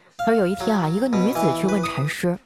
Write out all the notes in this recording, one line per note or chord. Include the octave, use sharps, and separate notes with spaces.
F5
F#3
B2
E3
B4
D#6